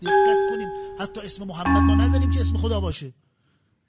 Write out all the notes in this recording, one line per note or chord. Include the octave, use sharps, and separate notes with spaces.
G4 G#5 G#6
E2 C#4 A6